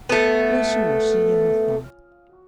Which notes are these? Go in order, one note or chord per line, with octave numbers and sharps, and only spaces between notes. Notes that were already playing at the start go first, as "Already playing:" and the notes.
A3 B3